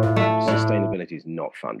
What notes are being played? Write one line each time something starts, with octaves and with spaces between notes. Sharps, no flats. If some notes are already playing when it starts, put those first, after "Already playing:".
Already playing: A2 F4
A3
A2